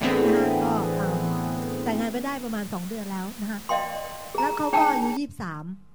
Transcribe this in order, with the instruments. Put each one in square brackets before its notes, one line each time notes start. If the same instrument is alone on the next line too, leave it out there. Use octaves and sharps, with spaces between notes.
[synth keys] A2 D3 E3 B3 C4 G#4
[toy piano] D5 D#5 F5 G5 C6
G#4 A#5
D4 D#4 G#4 C#5 G5 A5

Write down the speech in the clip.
นะคะก็แต่งงานไปได้ประมาณสองเดือนแล้วนะคะแล้วเขาก็อายุยี่สาม